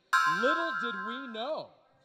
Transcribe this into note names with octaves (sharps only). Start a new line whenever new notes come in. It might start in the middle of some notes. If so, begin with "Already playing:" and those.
C6 E6 F6 G6 G#6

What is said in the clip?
Little did we know